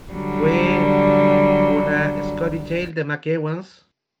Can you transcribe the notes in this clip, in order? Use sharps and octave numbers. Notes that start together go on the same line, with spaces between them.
D3 F#3 G3